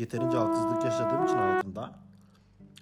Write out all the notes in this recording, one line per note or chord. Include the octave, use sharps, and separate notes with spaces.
E4
F#4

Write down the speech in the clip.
yeterince haksızlık yaşadığım için hayatımda.